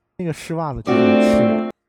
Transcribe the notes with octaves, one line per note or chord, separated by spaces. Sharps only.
A3 C4 D4 F4 F#4 D5